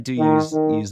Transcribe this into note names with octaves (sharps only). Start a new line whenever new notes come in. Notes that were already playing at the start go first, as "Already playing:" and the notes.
D#3
D#3